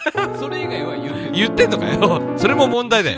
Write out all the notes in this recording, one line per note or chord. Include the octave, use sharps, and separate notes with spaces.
B2 G#4
A4
G#4
F#4
B2 F4
D4
C#4
A2 D4
C#4
F3
A3
A2 G#3
B3
F3
A3
B2 B3
C#4
D4
F4
B2 D4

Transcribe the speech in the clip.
それ以外は言ってる。言ってんのかよ。それも問題だよ。